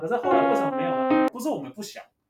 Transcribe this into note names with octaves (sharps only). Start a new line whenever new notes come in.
F#4
C#4 F4
C4
D#4